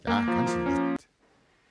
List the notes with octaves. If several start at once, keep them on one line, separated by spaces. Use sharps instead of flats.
A#3
F3
F3
C#4